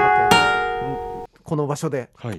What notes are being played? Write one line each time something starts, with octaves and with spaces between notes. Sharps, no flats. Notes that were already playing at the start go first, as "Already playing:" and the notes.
Already playing: F#4 G#4
A#4